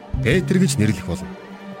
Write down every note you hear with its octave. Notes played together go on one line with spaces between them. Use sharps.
C3
C#3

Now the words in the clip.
Петр гэж нэрлэх болно